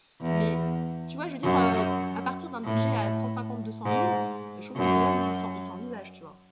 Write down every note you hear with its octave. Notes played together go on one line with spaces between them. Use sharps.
E2
F#2
A2
G#2
F#2